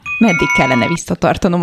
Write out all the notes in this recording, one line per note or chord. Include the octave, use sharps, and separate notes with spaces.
D6 D#7
F6
C#7
B5
C#7
B5
D6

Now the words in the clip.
Meddig kellene visszatartanom